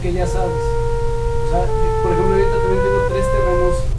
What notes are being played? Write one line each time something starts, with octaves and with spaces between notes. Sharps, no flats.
A#4
A4
A#4
B4
C5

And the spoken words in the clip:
que ya sabes. O sea por ejemplo ahorita también tengo tres terrenos